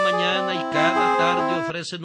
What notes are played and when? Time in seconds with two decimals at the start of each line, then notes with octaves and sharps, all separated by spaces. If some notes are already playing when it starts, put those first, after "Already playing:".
Already playing: D5
0.13 G#4
0.34 C4
0.54 E4
0.75 C4 C5
0.96 G#4
1.18 C4
1.38 E4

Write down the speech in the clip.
mañana y cada tarde ofrecen